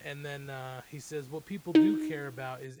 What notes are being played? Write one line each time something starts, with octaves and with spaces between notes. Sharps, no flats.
D#4